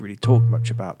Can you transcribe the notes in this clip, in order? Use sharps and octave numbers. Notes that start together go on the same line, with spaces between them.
A#2